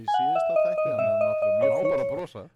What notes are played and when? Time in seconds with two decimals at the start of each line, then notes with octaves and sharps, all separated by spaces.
0.08 G#5
0.14 F#5
0.35 E5
0.56 D#5
0.78 D#5
0.99 E5
1.21 D#5
1.42 D#5
1.62 C#5
1.85 C#5